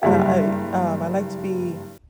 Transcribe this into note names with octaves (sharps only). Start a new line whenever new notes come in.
F#1 G2 G3 E5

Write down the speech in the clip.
I, I, um, I like to be,